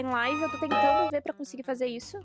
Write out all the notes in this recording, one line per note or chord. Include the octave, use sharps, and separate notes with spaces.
A#5 D#6
D5 D#5 G#5 E6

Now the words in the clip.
em live. Eu tô tentando ver pra conseguir fazer isso.